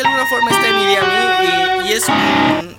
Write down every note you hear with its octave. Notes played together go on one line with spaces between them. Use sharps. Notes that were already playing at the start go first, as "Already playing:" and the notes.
A#5
G4
F#4
C#4 D#4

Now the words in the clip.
alguna forma está en Ideami y, y es un-